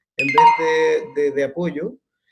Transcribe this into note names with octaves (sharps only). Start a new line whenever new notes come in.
D#7
C7
A#5
C7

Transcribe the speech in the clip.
en vez de, de, apoyo,